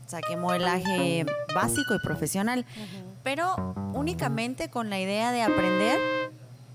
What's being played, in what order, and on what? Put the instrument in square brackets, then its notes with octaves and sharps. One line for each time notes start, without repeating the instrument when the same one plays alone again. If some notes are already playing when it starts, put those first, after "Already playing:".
[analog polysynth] D#5
D#5
F#3
A5
C#3
D5
D#5
A#2
F#6
E2
[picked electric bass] F#2
G2
E2
C#3
[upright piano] D#4 [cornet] C5